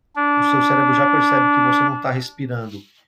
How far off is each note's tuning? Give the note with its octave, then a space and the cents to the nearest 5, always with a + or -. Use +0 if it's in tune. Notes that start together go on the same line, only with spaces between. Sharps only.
D4 -20